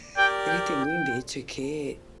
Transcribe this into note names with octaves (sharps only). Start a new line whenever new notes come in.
G4 A#4 D5 G5
G5
G5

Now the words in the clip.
ritengo invece che